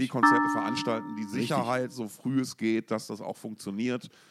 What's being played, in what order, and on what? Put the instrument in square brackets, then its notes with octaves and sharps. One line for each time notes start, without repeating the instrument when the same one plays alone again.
[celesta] D4 A#5 D6 E6 A6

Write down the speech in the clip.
die Konzerte veranstalten, die Sicherheit, so früh es geht, dass das auch funktioniert.